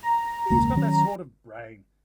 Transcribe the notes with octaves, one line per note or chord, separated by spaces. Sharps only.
A#5
E1 C#2 A#3
D#3 F#3 C#4